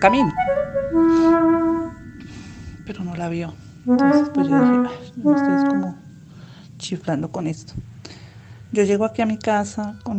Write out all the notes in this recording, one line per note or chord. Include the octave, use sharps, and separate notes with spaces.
B5
A5
F#5
C#5
D5
C#5
E4
B3
C#4
D4
C#4
C#4
B3
D4
C#4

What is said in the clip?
camino. Pero no la vio. Entonces pues yo dije, yo me estoy como chiflando con esto. Yo llego aquí a mi casa con